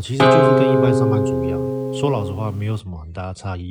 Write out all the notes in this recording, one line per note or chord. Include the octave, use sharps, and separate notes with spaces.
C3 G#4 C5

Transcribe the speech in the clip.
其实就是跟一般上班族一样。说老实话，没有什么很大的差异。